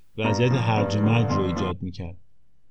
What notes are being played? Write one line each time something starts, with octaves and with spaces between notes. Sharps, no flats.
G2 A#5
F3
G2
D3
F2 C6
F3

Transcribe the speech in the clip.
وضعیت هرج و مرج رو ایجاد می‌کرد.